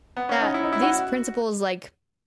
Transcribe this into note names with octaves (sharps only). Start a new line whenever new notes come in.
B3
C#4
D#4
E4
D#4
E4
F#4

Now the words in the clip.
that these principles, like,